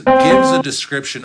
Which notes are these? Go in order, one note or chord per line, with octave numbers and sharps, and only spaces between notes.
C4
C4